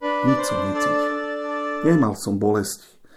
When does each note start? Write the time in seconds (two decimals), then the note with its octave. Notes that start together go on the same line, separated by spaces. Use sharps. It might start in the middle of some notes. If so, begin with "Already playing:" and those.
0.01 D4 B4
0.27 D5
0.38 D4 C5
0.74 A4 D5
1.11 D4
1.48 A4
1.84 A4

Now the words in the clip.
nič som necítil. Nemal som bolesti.